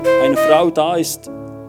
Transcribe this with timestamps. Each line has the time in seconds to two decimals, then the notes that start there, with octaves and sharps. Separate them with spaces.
0.05 C5
0.35 D#5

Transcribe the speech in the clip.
eine Frau da ist,